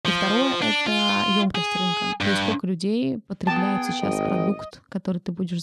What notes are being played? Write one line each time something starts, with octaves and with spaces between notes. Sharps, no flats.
F3
D4
F4
G#4
G2
B3 G#4 G5 A5
G#1 D#5